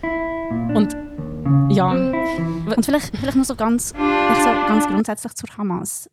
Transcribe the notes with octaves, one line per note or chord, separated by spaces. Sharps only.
E4
A#2
D4
D#2
C#3
C4
E4
E3
D4 F4 G4